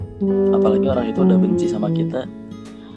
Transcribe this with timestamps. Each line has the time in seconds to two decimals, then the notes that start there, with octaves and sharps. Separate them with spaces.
0.22 G3
1.18 F#3
1.50 F3
1.83 E3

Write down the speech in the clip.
apalagi orang itu udah benci sama kita